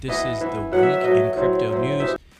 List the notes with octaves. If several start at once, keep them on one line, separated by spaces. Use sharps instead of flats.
E3 B3 E4 D#5
E3 B3 E4
B2 F#3 A3 F#5
E5
E5
B2 F#3 A3 D#5
A2 F#3 C4
A2 F#3 C4
C3 E3 B3 D#4 E5